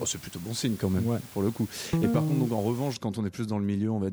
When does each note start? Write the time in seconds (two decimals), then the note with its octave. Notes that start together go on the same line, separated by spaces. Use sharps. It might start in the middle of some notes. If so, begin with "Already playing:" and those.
1.93 E3
2.04 A#3
2.14 D#3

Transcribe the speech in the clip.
Oh, c'est plutôt bon signe quand même, Ouais. pour le coup. Et par contre, donc en revanche, quand on est plus dans le milieu, on va